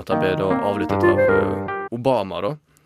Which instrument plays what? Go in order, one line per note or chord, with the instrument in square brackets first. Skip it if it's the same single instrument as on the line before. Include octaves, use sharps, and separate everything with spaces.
[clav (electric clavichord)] D#3 [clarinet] A#3
[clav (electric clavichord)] A#3 [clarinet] C4
[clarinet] D#4
[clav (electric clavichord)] G2
[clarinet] F4
C5
[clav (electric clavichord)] G2 [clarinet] A#4
[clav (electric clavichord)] G4